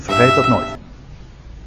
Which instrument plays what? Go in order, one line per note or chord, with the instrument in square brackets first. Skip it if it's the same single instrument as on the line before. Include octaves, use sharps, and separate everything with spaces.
[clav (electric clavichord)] G2 [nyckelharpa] E5